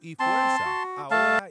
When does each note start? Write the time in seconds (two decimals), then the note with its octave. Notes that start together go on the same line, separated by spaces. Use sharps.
0.20 C4 A5 C6
0.65 F#4
1.10 A3 F5 A5